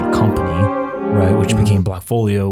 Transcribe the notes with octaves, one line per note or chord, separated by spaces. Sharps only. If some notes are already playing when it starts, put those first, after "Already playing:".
Already playing: D#3 G3 A#3 F4
C#4 G4 C5
F3 G#3 C#4 G4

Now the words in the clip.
a company, right? Which Mm-hmm. became Blockfolio.